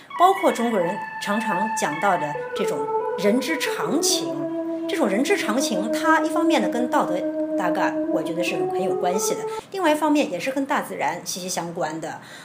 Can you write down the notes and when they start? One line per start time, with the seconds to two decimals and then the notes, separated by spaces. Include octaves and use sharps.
0.10 C#6
0.16 B5
0.32 B5
0.37 C#6
0.50 A5
0.60 B5
0.81 A5
1.92 C#6
2.02 B5
2.13 A5
2.35 B4
2.56 A4
2.78 A4
3.00 B4
3.22 B4
3.44 B4
3.66 A4
3.82 G#4
3.87 F#4
4.09 E4
5.40 D#4
8.03 E4
8.25 E4
8.47 F#4
8.69 F#4
8.91 G#4
9.13 A4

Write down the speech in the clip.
包括中国人常常讲到的这种人之常情。这种人之常情，它一方面呢跟道德。大概我觉得是很很有关系的。另外一方面也是跟大自然息息相关的。